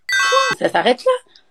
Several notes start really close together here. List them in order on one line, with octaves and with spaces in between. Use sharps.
B6 G6 F#6 C#6 E6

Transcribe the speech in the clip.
Point, ça s'arrête là.